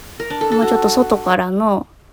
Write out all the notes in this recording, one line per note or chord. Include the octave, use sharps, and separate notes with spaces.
A#4
D4
A4
A4
F#4